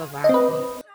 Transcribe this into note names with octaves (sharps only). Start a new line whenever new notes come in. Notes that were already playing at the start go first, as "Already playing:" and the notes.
C4 B4 D#5